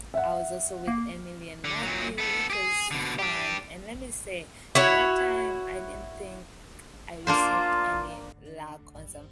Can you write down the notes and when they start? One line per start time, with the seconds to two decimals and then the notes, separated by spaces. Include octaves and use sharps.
0.14 E5 F#5
0.88 A#3
1.64 D3
1.83 A#2 F#3
2.18 B3 A4
2.50 G4 G#4
2.91 B2 D3
3.19 D4 G4
4.75 E4 F#4 C#5
7.27 A#3 D4 F4 C5